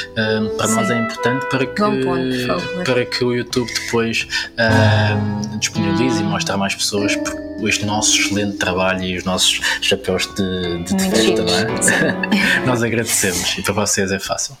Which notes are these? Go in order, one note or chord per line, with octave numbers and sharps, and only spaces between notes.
A3
E5
B4
B4
G#2 C3 A3 G#5 A#5
E3
D4 D#4
F#4
F#3 F5
A2 A3
F#3 G3 B3 D4
B3
C#4 E4 F4